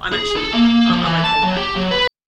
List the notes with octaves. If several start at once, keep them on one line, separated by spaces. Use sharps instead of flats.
G#4
A4
A#3
F3
E3
A5
F#3
G4
F#3
B4